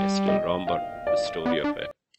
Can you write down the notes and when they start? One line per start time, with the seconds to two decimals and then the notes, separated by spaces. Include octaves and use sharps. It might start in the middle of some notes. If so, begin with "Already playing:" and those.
Already playing: G3 G5
0.28 D#5
0.67 F5
1.07 D5
1.45 B3 D5
1.64 D4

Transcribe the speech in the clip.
I still remember the story of a